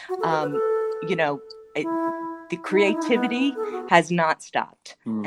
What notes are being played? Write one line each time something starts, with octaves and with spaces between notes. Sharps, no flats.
F#4
A4
B4
B4
A4
E4
D#4
E4
D#4
E4
D#4
B3
A4
G#4
F#4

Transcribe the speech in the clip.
Um, you know, it, the creativity has not stopped, mm.